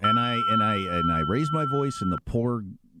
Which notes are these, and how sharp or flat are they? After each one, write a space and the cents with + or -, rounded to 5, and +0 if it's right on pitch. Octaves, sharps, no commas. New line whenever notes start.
E6 +35